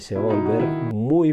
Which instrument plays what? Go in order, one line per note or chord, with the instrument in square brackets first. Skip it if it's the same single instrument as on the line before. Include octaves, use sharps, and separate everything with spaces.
[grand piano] B2 [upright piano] E4
[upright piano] D#4
[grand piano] B2
[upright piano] F#4
[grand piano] D#3 [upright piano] E4